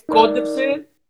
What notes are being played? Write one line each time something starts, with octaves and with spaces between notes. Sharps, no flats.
D#4 A#4 D5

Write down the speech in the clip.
κόντεψε